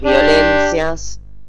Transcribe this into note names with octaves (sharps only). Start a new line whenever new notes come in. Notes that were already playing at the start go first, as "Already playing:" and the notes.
D4 G4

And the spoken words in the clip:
violencias.